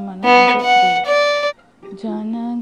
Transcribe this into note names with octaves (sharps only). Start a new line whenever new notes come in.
B3
F#5
D5